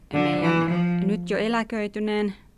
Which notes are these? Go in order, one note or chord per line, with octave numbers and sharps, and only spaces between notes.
D3
E3
F3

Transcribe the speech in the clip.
meidän nyt jo eläköityneen